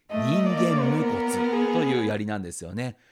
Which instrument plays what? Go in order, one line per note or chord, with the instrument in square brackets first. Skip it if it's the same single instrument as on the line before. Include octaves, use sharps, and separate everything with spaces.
[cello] A3 [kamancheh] D#5
[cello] A#3 [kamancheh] D5
[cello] B3 [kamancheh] A#4
[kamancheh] G#4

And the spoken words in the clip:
人間無骨という槍なんですよね。